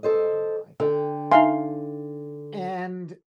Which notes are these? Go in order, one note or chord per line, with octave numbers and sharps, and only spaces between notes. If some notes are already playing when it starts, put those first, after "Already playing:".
A4 C5 D#5
D3 A4 G5
D#4 E5 F5 G#5 C6